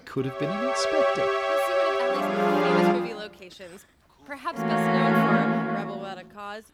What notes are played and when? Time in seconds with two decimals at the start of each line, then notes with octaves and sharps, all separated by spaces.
0.14 G4 C#5 E5
2.02 F3 G3 D4 F4 G#4 F5
4.54 E3 A3 A#3 C#4 F4 F#4